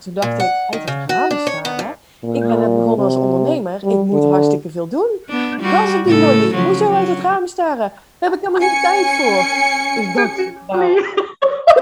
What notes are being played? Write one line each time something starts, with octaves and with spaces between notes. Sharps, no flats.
A#2
F#5
D#3
C#3
F#4
D4
C#5
B3
G2
A#2
C3
G3
D3
B3 D4
G3 F#4
A2 C#3 A4
C#3 F3 F#3
F#3
C#4 G#5 C#7